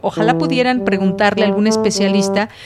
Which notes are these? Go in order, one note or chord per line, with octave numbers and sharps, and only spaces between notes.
E3
G3
G3
A3
G3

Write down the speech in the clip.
Ojalá pudieran preguntarle a algún especialista